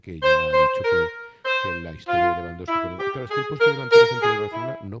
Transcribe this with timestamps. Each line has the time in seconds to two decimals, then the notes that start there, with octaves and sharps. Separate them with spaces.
0.23 C5
0.53 C5
0.84 A#4
1.45 C5
2.07 F4
2.68 E4
2.99 G4
3.30 G#4
3.60 A#4
3.91 A#4
4.21 G#4
4.52 E4